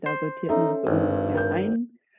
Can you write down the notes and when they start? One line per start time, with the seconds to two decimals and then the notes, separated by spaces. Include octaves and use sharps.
0.06 C5
0.49 C#4 D#4 A4 E5
0.87 G#1 G2
1.35 A#4 G6